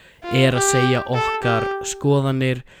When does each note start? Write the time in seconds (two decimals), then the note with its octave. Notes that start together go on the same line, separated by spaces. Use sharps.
0.24 F4
0.53 G4
1.14 A4
1.43 G4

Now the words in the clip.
er að segja okkar skoðanir